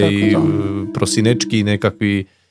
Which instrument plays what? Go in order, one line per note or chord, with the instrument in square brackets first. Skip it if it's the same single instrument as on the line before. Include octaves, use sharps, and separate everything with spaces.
[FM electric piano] G3 D#4 E4